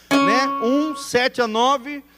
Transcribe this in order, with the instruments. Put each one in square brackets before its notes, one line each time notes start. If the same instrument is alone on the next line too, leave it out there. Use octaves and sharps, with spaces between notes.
[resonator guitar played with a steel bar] C#4 C#5